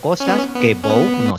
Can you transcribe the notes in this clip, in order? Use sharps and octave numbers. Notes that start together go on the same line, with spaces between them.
C#4
B3
C#4
B3
C#4
B3